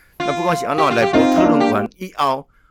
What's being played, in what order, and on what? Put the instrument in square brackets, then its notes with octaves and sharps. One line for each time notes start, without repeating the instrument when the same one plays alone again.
[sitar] F4
G4
F4
G4
[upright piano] C4 D#4 [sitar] F4
[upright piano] D#4
A#3 D4
[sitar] G4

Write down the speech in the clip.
那不管是安怎内部讨论完以后。